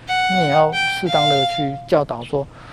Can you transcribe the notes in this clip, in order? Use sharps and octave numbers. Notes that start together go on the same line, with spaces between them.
F#5
G5
F5